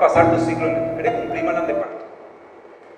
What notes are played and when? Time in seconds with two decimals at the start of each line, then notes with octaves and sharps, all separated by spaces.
0.15 B1 A2 E3 G#5
0.61 E5
1.06 F5
1.30 F5
1.37 E5
1.67 D5